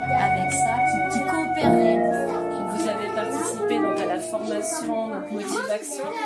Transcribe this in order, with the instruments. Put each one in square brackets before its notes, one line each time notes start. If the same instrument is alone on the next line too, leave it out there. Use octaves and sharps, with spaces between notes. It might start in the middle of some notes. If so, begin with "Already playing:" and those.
Already playing: [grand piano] F#1 F2 C3 [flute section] F#5
[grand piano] A#1 A#2 F3 A#3 D#4 [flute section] F#5
[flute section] E5
D#5
C#5
A4
G#4
G4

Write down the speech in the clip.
avec ça, qui, qui coopèrent réellement. vous avez participé donc à la formation donc Motivation,